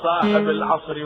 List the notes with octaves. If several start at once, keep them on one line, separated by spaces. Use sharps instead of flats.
G#3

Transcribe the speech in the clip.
صاحب العصر